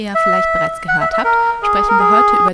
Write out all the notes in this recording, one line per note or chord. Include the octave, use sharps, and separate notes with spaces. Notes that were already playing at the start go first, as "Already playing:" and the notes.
E5
F#5
E5
E5
A#4
G#4
A#4
G#4